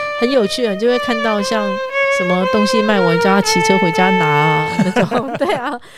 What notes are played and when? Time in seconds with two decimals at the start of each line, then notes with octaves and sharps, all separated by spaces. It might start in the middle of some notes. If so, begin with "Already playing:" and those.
Already playing: D5
0.40 D#5
0.90 D5
1.41 C5
1.92 C#5
2.43 C5
2.94 A#4
3.45 A4
3.96 A4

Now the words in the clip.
很有趣啊，就会看到像。什么东西卖完叫他骑车回家拿啊那种， 对啊，